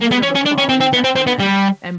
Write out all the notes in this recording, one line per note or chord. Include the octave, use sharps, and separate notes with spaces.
A#3
B3
C#4
C#4
D4
C#4
C4
C4
B3
C4
C4
B3
G3